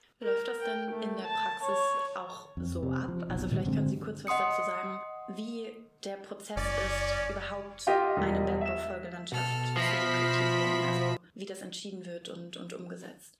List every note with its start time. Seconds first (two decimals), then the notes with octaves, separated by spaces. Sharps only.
0.23 A#4
0.60 G5
0.92 A3
1.26 A5
1.64 C#5
2.57 F2
2.83 C3
3.08 F3
3.29 F#1 B1
3.51 A#2 D#3 F#3 G3
3.65 G2 D3 G#3 C4
4.27 D#5 F#5 C6 D#6 C#7
6.57 F#1 C#4 D5
7.87 F4 G4 D#5
8.17 E1 G3 D#5
8.61 E5 E7
9.32 B2 A4 F6
9.77 F3 E5 B5 A#6 C7